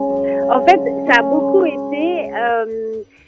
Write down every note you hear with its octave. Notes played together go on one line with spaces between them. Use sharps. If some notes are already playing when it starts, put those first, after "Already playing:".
Already playing: C#3 G#3
F#2
C#3
D3
C#4
G#3